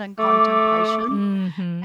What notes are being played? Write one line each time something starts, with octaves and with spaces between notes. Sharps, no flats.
A3 D6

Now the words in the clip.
and Contemplation. Mm-hmm.